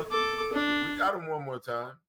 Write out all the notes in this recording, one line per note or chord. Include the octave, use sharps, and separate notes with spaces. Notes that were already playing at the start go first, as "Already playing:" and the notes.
A4 D6
D4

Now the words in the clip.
him- We got him one more time.